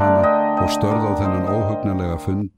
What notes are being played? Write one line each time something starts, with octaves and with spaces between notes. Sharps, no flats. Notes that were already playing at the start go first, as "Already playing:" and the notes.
Already playing: D3 A3 D4 A#4 D5
D#5 G5
D#5 G5
A#4 D5
C5 D#5
D#5 G5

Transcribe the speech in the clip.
hana og störð á þennan óhugnalega fund